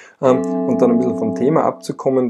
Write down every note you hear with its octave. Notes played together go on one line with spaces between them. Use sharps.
F#3 C4 D4 A4 E5 G#5